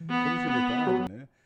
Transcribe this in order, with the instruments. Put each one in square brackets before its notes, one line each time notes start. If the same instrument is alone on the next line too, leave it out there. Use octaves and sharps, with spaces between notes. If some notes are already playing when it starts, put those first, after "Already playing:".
Already playing: [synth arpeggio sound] E3
[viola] B3
B3
[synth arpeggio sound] F#3